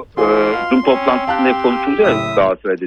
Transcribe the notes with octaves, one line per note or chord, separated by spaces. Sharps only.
B2 E3 F4 G#4 C5 C6
F4 F5
C4 C#4
G4 F5 A5 F#6
F#1 A2 E5 D#6